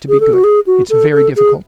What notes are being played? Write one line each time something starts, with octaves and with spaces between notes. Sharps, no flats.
G#4
A4
F#4
G#4
F#4
A4
A4
G#4